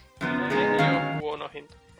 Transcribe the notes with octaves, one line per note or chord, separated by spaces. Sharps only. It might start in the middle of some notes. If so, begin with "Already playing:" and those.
F#2 F3 B3
A#2 G#3 B3 D#4
D#3 F#3 C#4 F5